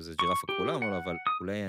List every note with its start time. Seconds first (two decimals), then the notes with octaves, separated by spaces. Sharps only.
0.19 C#6
0.49 G4
0.82 F#5
1.27 D#6